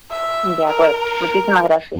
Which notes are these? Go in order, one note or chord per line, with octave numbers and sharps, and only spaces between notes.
E5
A#4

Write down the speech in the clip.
De acuerdo, muchísimas gracias.